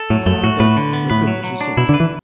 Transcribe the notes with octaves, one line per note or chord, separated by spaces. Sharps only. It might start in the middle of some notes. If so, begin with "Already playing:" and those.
Already playing: A4
A2 F#3
F#2 A3
A2 F#4
A2 B4
D3
B3
A2 B4
F#3
F#3
D4
B2 E4
D3
B4
E3